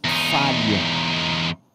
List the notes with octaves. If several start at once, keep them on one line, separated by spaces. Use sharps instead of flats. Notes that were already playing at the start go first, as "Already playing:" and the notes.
E2 D#4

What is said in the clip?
falha.